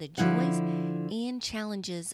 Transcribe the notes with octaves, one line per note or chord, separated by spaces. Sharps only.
D3 F3 E4 E5 F#5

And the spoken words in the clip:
the joys and challenges